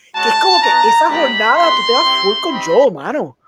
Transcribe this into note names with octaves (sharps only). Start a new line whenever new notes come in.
G#3 C#4 F#4 A5
B3 D#4 F#4 A#5
G#3 B3 E4 G4 B5
G#3 B3 D4 G4 C6
C4 E4 G4
C4 D#4 G4 B5